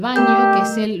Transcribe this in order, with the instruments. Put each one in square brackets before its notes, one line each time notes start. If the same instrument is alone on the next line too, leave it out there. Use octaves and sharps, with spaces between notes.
[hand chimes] A3 A#4 G6 [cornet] G4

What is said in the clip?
baño, que es el